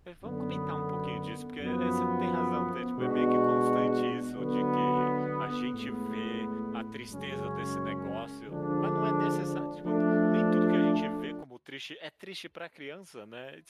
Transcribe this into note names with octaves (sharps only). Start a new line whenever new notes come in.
F#2 D3 F#3 B3
F#2 F3 B3
B2 G#3 D4 F#4
D3 F#3 B3
A2 G#3 B3
F#2 C#3 G#3 C#4
D3 F3 G#3 D4
F3 A3 D4